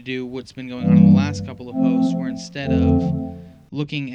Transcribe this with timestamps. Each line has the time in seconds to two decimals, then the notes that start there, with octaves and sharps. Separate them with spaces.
0.79 G2 E3 G3 A#3
1.72 F3 A3 C4
2.64 F2 D3 F3 A3 C4